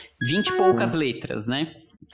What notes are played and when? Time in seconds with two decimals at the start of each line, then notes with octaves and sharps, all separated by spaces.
0.21 G#6
0.47 F#4
0.72 A#2